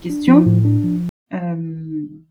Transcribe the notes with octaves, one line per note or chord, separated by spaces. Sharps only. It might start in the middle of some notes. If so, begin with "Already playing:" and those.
D4
F3
A2
D4
F3